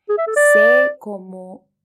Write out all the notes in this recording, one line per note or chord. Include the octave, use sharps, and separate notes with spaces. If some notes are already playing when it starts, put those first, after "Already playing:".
G#4
E5
A4
D5